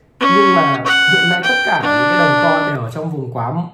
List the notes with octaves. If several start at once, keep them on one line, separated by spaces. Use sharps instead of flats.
C#4
F#5
G5
D4